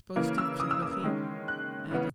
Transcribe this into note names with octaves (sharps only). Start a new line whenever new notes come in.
C#3 E3 A#3
E6
D#6
E6
D#6
D#3 G#3 C#4
F#6
C#3 E3 B3